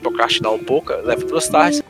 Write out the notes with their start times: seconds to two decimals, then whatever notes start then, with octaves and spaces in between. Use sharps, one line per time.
0.02 E4 F4
1.04 E4 F#4 D#5
1.50 D4 D5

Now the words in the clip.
procrastinar um pouco, levo duas tardes.